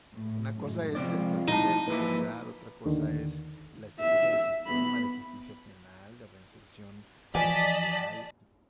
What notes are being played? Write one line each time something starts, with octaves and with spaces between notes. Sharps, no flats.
A2
F#2 A2 G#3
C3 F3 G#3 C4 F4 D5
D#4 E4 A5
F3 A#3 E4 F4 B4
D#2 D3 D#3
E5
B3 B5
E3 F3 D5 D#5 G#5 A5 B6